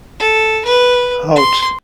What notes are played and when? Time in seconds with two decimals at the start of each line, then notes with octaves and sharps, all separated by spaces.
0.20 A4
0.65 B4
1.36 C6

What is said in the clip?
Houd